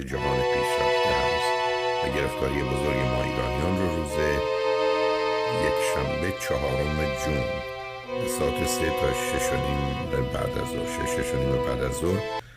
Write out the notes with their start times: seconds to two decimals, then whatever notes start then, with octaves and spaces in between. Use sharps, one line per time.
0.12 F#4 B4 E5 A5
2.11 D#4 F#4 C5 D#5
4.10 D#4 A4 C5 D#5
6.09 G4 C5 E5 G5
8.08 B3 F#4 C5
10.08 B3 E4 B4
12.06 E4 A4 C5 E5 A5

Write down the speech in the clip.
جهان پیشرفته هست و گرفتاری بزرگ ما ایرانیان رو روز یک شنبه چهارم June از ساعت سه تا شش و نیم بعد از ظهر شش و نیم بعد از ظهر